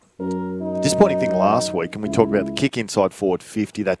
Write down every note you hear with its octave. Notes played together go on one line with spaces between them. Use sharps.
F#2 A#4
D#4
C#2 E4